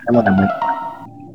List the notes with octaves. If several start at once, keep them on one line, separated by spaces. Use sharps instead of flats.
E5
F#5
F5
E5
A#5